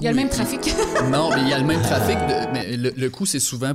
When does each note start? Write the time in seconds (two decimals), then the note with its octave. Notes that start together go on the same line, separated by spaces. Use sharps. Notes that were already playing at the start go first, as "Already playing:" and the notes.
0.23 C#4
0.31 D#4
0.39 E4
0.46 E2 F#4
0.54 G#4
0.62 G#3 F#4
0.71 E4
0.78 E2 F#4
0.86 A4
0.95 B2 G#4
1.02 A4
1.11 E2 B4
1.27 E2 A5
1.43 E2 G#5
1.59 E2 B4
1.75 D#3
1.83 D#5
1.91 D#2 G#4
1.99 A4
2.07 D#2 F#5
2.23 D#2 G#5